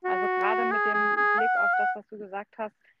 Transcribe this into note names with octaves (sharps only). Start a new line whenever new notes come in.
F#4
G#4
G#4
G#4
F#5
F5
F#5